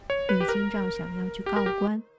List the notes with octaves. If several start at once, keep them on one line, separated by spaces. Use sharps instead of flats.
C#5
B4
G4
A#4
G4
A#4
G4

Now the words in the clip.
李清照想要去告官